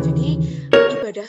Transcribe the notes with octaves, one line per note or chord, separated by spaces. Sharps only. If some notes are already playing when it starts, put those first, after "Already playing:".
Already playing: D#2 C#3 E3
A#4 C#5